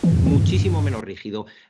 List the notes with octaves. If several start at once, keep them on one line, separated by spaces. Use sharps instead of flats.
E3
F2
E2
D3
G2